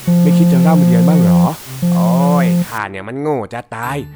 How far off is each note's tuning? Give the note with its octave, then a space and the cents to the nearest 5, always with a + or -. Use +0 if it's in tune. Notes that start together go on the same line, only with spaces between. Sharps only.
F3 -5
F3 +0